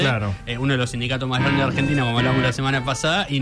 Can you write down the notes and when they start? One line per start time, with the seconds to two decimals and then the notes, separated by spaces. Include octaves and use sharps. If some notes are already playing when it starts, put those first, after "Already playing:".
1.38 G2 C#3 E3 F3 D#4 E4
1.75 C5
2.17 A#1 D#2 C3 G3 E4 D#5